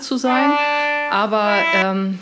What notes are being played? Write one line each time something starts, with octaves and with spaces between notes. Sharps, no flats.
D4
E4